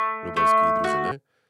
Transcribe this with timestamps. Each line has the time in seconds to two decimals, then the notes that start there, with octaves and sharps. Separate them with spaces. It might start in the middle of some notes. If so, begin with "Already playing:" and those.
Already playing: A3
0.37 A3
0.84 F#4